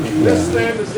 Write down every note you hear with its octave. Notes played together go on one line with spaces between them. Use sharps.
D#4
F4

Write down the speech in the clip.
Yeah.